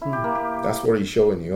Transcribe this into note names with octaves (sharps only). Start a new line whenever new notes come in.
E4
G4
A#3
G4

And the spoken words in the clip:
Hmm. That's what he's showing you.